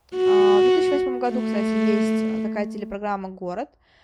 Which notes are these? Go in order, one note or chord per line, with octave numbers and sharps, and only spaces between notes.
F#4
A3